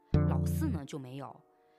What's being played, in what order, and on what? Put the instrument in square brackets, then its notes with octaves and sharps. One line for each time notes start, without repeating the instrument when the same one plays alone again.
[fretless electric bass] F2 D3